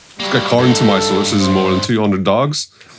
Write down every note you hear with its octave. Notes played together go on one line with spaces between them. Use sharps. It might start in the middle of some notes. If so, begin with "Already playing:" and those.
F#3 G3 A#3
G2 D#4 A4
C5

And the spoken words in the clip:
according to my sources, more than 200 dogs.